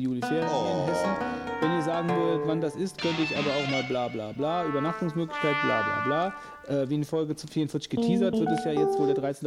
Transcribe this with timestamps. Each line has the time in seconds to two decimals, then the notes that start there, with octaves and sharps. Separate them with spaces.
0.22 B3
0.42 D#4
0.88 A#4
1.04 C#4
1.21 B3
1.47 A#4
1.62 C4
1.94 C#5
2.08 D3
3.00 D5 A#5
3.11 D#3 F#3
3.23 A5
3.36 F#2 G#3
3.49 F4
3.69 C#5 F#5
4.39 A3
5.30 D4
7.97 A#3
8.33 A3
8.46 F#5
8.77 G4